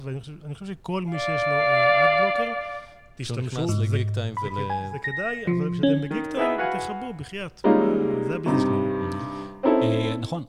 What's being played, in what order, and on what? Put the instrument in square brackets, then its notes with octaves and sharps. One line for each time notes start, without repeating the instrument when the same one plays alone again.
[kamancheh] D5 F5
[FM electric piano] G#2
B5
G#5
A#6
F3
C#4
[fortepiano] D#3
B3 D#4 E4 G#4 B4 E5
F#4 B4 F5 F#5 G#5
[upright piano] G3 G#3 A#3 C#4 D#4 F4
G2 C3 D#4
C4 C#4 D#4 E4 A4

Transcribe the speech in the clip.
ואני חושב, חושב שכל מי שיש לו אדבלוקר, אה, תשתמשו. נכנס לגיק טיים ול... זה כדאי, אבל כשאתם בגיק טיים, תחברו, בחייאת, מה, זה הביזנס שלהם. אה, נכון,